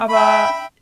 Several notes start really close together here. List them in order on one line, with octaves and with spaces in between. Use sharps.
B5 E5 G5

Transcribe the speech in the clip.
aber